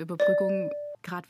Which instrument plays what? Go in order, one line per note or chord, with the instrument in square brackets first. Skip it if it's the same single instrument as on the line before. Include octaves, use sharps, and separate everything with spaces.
[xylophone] D5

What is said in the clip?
Überbrückung, gerade